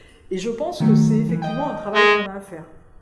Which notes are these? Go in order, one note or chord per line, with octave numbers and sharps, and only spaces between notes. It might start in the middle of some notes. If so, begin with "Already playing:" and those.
D#3 F#3 A3
E3
D#5 G5
G#3 D#5